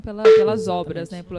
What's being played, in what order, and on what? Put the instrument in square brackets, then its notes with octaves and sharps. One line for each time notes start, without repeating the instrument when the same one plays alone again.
[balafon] A4